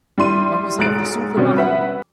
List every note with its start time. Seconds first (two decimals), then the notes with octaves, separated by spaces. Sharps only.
0.18 G3 E4 C6 D#7
0.78 B1 G#2 F#6 A6 D7
1.37 B2 G3 C4 C#4
1.57 B4 E5 F#5